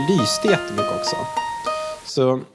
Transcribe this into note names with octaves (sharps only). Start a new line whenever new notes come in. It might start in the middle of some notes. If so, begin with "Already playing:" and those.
Already playing: F4 A#5
D#5
F4
D#5
A#5
A#5
D#5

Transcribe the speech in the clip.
lyste jättemycket också. Så